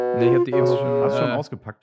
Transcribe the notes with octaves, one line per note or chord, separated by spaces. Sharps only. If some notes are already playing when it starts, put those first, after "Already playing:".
Already playing: B2
F4
C#3 F#4
G#4